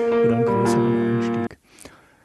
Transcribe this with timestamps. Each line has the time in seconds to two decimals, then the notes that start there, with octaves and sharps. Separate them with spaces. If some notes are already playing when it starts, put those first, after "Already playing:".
Already playing: A#3
0.12 A#3
0.29 A#3
0.47 G3
0.65 A#2